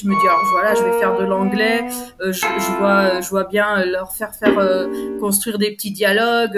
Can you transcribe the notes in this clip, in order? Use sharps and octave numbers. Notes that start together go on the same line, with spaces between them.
C#6
A#3
B3
C4 E4 F4 A4
A#3 C#4 D4 G4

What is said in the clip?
Je me dis, alors voilà, je vais faire de l'anglais. Euh, je, je vois, je vois bien leur faire faire euh, construire des petits dialogues.